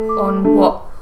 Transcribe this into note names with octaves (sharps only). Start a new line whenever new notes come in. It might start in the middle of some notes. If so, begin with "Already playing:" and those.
Already playing: A3
D6
A4
A3 D4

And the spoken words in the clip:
on what